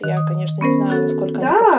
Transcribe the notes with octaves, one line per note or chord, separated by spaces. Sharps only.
D#3
D#6
B3 C#4 A#4 C5
F#4 A4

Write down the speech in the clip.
Я, конечно, не знаю, насколько они Да.